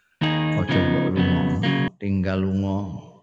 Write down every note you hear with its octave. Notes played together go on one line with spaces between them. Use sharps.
D#2 D#3 A#3 D#4 G#4
C#3 F3 B3 D#4
F2 C#3 F#3 B3
C#3 F#3 A#3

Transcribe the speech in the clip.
aja mbok rungokno, tinggal lunga.